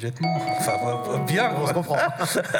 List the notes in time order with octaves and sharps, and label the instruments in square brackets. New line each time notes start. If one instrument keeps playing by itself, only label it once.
[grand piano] D#4 [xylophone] F#5
[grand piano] E4
[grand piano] D#4 [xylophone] F#5
[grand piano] D#4
[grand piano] D#4 [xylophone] F#5
[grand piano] B3
[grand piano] A#3 [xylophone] C#6
[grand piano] G#3
[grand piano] F#3 [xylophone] F#5
[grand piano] D#3
[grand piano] D#3 [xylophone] F#5
[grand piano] E3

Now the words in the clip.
Enfin, bien. On se comprend.